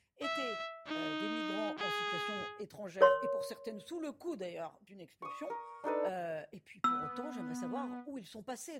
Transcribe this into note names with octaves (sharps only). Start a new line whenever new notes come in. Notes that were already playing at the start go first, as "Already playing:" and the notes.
E5
D#4
G#4
A#4 C#5 C6
C#6 D#6
A#4
D4 D#4 A4 B4
B3 E6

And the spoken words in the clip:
étaient euh, des migrants en situation étrangère et pour certaines sous le coup d'ailleurs d'une expulsion. Euh, et puis pour autant, j'aimerais savoir où ils sont passés.